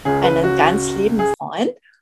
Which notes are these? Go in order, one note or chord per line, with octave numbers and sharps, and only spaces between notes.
C#2 C#3 G#4
B4
F#4
G#4